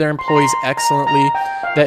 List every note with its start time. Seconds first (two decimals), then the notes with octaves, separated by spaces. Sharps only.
0.19 C6
0.28 A#5
0.36 C6
0.77 A#5
1.07 A#5
1.35 G5
1.63 F5